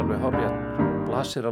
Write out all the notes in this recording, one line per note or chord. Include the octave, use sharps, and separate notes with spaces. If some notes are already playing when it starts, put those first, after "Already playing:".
Already playing: F2 C3 D#3 A#3
C2 A#2 G#3 D4
G#1 G2 D#3 G3 A#3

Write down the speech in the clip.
alveg hárjætt og blasir